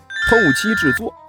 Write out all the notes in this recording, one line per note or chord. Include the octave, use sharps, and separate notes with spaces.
G6
A6
F6
G#6